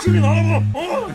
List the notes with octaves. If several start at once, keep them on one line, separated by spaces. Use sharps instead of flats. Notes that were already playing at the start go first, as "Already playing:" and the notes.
G#2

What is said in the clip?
是是你拿的不？